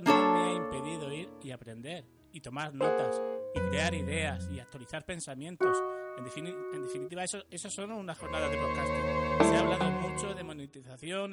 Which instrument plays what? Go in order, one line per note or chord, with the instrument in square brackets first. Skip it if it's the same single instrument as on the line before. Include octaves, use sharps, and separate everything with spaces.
[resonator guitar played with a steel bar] A#3 D4 A4 C#5
[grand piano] A#3 G#4 F#5 [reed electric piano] C5
[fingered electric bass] F2 F#3 [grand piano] B4
[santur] F#4 D#5
[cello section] D#2 C5 C#5
[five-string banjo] G3 A3 E4
F#3